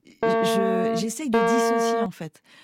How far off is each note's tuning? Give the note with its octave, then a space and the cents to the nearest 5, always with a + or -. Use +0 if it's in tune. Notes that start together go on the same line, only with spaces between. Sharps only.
A#3 -45
A#3 -20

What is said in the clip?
je j'essaye de dissocier en fait.